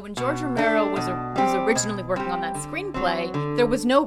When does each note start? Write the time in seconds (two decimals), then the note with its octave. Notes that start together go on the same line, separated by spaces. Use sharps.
0.17 B2
0.57 A3 D4
0.96 B2
1.36 G3 C4 G4
1.75 B2
2.16 G3 C4 G4
2.55 D3
2.94 F#3 C4
3.34 D3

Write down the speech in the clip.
when George Romero was a, was originally working on that screenplay, there was no